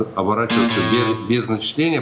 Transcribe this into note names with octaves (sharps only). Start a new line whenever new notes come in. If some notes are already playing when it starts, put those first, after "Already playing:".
A#2
A2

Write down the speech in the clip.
оборачиваться без начисления